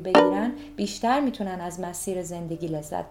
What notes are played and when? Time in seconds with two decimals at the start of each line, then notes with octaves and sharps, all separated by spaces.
0.15 D4 A#4 B4